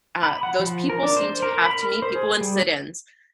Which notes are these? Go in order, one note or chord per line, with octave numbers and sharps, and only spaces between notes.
B5
F#5
F3
A#4
D4
C5
A#4
B5
A#4
C5
G#4
G3